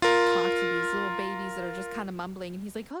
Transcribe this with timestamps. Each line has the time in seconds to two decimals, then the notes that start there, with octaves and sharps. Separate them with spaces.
0.02 F4 A#4